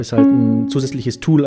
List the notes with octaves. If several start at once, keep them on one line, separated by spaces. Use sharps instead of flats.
C#4